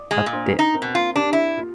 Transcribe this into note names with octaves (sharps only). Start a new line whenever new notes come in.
G#3
A#2
D#4
B2
F4
D4
E4